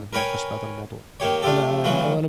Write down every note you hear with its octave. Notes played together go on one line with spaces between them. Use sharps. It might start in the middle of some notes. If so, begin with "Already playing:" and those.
A#4 B4 C#5 G5 G#5
D#3 A#3 G4 C#5
A3 D4 F4 G4 A4
A2 C#3 E3 F#3 F4 F#4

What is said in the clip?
نتناقش بهذا الموضوع. نعم. أنا وأنا